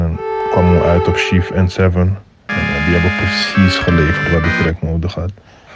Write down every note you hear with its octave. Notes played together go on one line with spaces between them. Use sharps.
G4 A4
G#3 D5 F5 G#5
C#4 G4 C#5 E6
D3 G3 C4 A4 D5
F3 A#3 B4 D#5 G5 C6